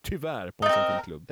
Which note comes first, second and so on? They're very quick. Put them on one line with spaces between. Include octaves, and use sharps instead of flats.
D#4 A3 C4 A#4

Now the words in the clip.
Tyvärr på en sån fin klubb.